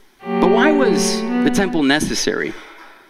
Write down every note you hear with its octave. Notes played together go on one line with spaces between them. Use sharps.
F#3 A#3 G4
F#3 A3
B3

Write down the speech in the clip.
But why was the temple necessary?